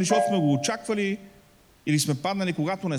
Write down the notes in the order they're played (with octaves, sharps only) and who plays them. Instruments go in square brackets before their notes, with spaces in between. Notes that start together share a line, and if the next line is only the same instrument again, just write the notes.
[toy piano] F#4 D5 F5 G5 G#5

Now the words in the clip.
защото сме го очаквали, или сме паднали, когато не